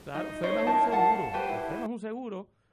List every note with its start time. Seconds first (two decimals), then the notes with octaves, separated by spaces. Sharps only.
0.14 D#4
0.43 C#4 D#4 C5 C#5
0.67 E4 A#4 A5
0.91 F5 F#5 A5
1.33 G4 B4 C5 G5
1.49 E4